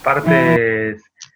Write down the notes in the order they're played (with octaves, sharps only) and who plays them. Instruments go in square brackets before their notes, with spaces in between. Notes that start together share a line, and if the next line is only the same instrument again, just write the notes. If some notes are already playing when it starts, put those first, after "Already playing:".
[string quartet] E3